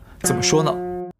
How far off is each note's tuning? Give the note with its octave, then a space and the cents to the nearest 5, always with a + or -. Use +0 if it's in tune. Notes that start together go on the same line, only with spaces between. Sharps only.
F3 +45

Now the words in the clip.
怎么说呢？